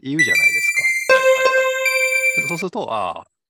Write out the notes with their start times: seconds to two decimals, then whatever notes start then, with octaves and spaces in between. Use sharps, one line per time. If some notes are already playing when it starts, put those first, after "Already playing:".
0.19 B6
0.35 D7
0.77 C7
1.09 C5
1.45 C5
1.85 D7